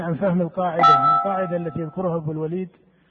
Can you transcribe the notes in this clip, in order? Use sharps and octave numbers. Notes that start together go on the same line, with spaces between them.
F5 G5 E6